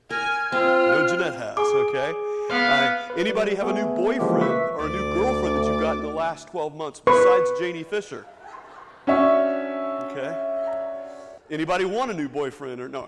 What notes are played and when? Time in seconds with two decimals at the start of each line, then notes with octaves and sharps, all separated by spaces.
0.10 A#4 G#5 F6
0.52 C4 F4
1.57 G#4 D6
2.51 B3 F5
3.10 B4
3.29 G3
3.62 A3 B3 G#4
4.19 C#3 E3 F3 G#3 A#3 G4
4.41 B4 E5 C#6 B6
4.79 D2 D5
7.07 B4 C#6
9.07 C#4 D4 F#4 C#5 E5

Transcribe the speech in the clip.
I know Jeanette has, okay? Uh, anybody have a new boyfriend or a new girlfriend that you got in the last 12 months besides Janie Fisher? Okay? Anybody want a new boyfriend or no?